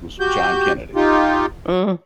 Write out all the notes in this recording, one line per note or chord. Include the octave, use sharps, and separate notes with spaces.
F#4 G4 G6
D#4 F4 G4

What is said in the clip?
was John Kennedy. Mm.